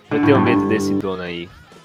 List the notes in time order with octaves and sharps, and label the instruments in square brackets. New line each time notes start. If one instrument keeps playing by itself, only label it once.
[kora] D3
A2
G2
G2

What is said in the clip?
Eu tenho medo desse dono aí.